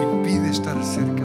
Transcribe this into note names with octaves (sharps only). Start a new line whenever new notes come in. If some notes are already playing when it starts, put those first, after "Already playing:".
Already playing: D3 A4 C5
G3
G2
G3
C4
C3